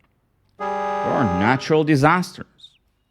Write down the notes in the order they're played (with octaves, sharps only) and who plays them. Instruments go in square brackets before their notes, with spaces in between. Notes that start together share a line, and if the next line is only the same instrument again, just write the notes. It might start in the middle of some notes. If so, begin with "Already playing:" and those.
[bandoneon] G3 G#4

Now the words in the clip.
there are natural disasters,